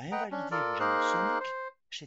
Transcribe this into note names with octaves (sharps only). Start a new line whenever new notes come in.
B4 D#5 F#5 G5 A#5
C#4 D4
F4 A4 A#4 D5
A#3 D#4 G#4 A#4 C5 F#6
C5